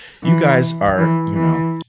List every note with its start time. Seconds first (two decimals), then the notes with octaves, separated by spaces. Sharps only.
0.23 E3
0.97 E3
1.34 E3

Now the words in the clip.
You guys are, you know,